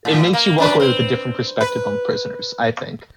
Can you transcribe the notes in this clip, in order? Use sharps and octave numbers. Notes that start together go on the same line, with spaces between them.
A2
A#3
F#2 D4 B4
C4
B4